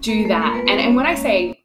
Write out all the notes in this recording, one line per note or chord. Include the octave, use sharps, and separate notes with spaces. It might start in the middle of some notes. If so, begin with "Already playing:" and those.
Already playing: C#4
A#3 A#4
G#3
A3 A4
A#3 F4 A#4
B3 B4
G#3 C4 C5
C#4 C#5
C#4
A#3